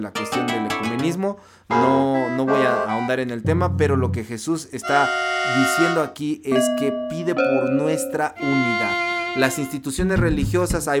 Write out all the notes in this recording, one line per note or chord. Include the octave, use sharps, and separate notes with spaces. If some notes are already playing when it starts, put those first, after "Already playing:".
A#4 D5 D#5 A5 C6
C4 D4 A4 D#5 F#5 A5
C4 E4 E5 F#5
E4 A4 C#5 D5 E5 A5
B4 C#5 G#5
C#3
F#2 A#3 G#4 F5 B5
E4 E5
G#3 A3 G4 C5
F#5 G5 B5
F#2 C3 E3
F#4 D#5 F5
B3 D#5
C#4 C5 C#5
F4
F#3
D#2 A#2
G3
G#2
D3